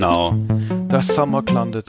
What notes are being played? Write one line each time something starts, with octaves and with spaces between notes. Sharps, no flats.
C4
A2
A2
F#3
F#3
C4 A4
A3
F#3 C5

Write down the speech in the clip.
Genau. Da ist Summer gelandet.